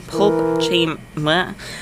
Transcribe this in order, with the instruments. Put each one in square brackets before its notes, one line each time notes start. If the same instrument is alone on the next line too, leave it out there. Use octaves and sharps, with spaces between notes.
[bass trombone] E3 [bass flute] A#4